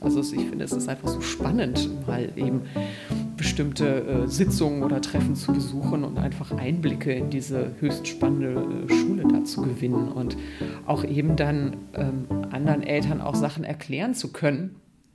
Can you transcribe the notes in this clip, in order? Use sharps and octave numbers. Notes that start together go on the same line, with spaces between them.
D2 D3 G3 D4
F#2 E3 G3 B3
C#3 G3 B3
C#2 B2 G3 B3 E4
C#2 C#3 F#3 B3
E2 D3 G3 D4
C#3 E3 G3
C#3 G3 B3
A2 G3 D4
D2 C#3 E3 A3
C#2 B2 F#3 B3
B2 A3 E4
C#2 C#3 G3 C#4 E4
C#2 B2 G3
A2 G3 D4
F#2 C#3 F#3 B3
D2 D3 F#3 C#4
C#3 G3 B3 D4
D2 D3 F#3
G2 D3 A3 E4
F#2 C#3 E3 A3 E4
G2 D3 A3 D4
G2 D3 A3
D2 D3 G3 B3 E4
G2 F#3 C#4 E4
C#3 F#3 C#4 E4
A2 E3 B3 E4
G2 E3 B3 D4
E2 C#3 G3
C#3 F#3 A3 C#4 E4
C#2 B2 G3 D4
G2 D3 F#3 A3
F#2 E3 G3 D4
C#2 C#3 G3 C#4 E4
A2 G3 D4
D2 C#3 G3 D4
G2 D3 G3 D4
C#3 G3 D4
C#2 B2 G3 D4
E3 A3 E4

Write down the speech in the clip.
Also ich finde, es ist einfach so spannend, mal eben bestimmte äh, Sitzungen oder Treffen zu besuchen und einfach Einblicke in diese höchst spannende äh, Schule da zu gewinnen und auch eben dann ähm, anderen Eltern auch Sachen erklären zu können.